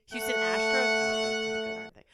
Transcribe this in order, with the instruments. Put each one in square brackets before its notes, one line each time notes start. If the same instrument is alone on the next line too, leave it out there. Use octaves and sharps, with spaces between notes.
[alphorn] A3 [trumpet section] F#5